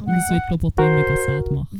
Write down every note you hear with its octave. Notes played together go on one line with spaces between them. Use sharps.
F#5
F#4 A#4 C5